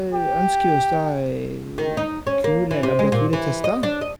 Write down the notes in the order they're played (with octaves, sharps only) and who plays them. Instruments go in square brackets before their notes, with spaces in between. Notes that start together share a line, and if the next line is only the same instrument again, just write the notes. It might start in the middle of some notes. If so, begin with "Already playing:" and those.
[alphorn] G4
[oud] D#3
D#4
C#4
A#3
E3
C3
G#3
A#2
E3
D#5
D4
D#5